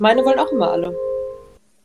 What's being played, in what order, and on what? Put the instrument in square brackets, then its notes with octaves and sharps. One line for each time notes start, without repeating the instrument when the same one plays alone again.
[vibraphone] G#4 A#4 C5 C6